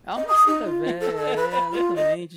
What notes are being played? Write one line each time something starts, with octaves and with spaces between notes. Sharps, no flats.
D#5
D#6
D#4
F4
A4
A4
B4
B5
F4
D#5